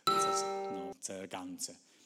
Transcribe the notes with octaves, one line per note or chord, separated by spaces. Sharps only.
G3 A#4 E6